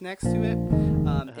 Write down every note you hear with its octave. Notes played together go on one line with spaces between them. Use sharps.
A#1 A#2 F3
F1 D#2 D#3 G#3